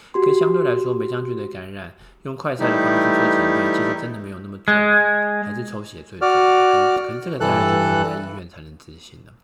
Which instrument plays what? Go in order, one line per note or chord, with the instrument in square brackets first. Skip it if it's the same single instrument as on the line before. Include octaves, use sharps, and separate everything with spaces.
[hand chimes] F#4 G4 C6
[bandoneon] E3 G3 A3 D#4 E4 G4
[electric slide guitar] G#3
[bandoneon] F#4 D5 F6
G2 E3 A4 F#6